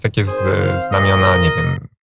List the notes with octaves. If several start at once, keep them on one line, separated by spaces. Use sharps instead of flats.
D#3 C4 G#4 C5
C5 F5
A#2 F3 G#3 A#4 D#5